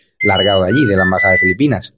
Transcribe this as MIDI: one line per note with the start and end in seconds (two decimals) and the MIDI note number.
0.20 0.32 96
0.35 0.57 102
0.71 0.90 90
0.97 1.09 93
1.17 1.51 95